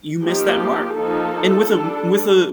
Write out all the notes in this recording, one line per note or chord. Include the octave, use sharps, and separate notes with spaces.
F3 A#3 D#4 G4
F3 A#3 D#4 A4
G3 D4